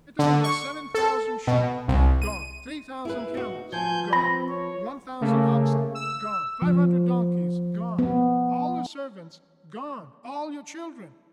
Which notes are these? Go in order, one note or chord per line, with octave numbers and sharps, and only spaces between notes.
D3
C#6
A4
B2
C2
D#7
E4 G#4 B4
D#4 F#4
F3 B3 G#5 G6
C4 B5 A#6
C#5
C#3 A3 A#3
E6
F3
B3